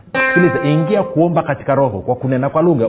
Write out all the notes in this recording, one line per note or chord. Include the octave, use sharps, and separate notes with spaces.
C4